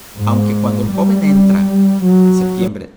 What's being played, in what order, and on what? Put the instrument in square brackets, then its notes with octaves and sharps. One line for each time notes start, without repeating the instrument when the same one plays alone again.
[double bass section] G#2
G3
F#3